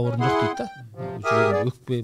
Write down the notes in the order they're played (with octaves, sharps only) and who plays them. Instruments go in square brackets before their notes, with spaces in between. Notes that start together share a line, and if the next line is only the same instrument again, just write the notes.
[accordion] C#4
E4 G#4 F#5 C6
G5
C3 F3
G4 G#4 A#4 E5 D#6
B3 G#4 D5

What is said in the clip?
орын жоқ дейді да. Мынау жүрегінде өкпе